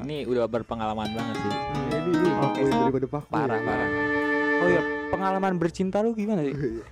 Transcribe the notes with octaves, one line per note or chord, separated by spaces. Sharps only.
G5
C#4
G#4
D5
B3
E5
D#4
G#3
G5
C5
A#3
D4 A4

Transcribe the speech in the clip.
Ini udah berpengalaman banget sih. Hmm. Ya, ini ini Oke. fuckboy daripada fuckboy Parah, ya. parah, parah. Oh iya, pengalaman bercinta lu gimana sih?